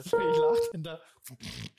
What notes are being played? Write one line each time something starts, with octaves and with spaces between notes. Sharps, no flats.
A#4